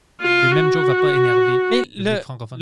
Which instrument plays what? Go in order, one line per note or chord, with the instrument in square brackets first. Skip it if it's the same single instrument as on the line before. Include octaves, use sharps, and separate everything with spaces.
[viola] F4
F#4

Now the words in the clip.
le même joke va pas énerver mais le public francophone.